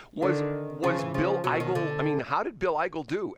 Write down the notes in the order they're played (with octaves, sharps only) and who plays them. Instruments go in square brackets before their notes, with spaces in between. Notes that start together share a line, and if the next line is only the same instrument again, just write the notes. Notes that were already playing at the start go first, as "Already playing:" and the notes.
[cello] D3 [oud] D#3
[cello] C#3 [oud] F3
[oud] E3
[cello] C#3 [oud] F3
[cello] B2 [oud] F#3
[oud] D#3
D3